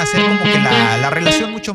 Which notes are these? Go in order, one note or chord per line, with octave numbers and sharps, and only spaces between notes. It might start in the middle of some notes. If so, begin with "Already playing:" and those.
Already playing: G#4
G#3
G#3
A#3
D#4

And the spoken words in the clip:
a hacer como que la, la relación mucho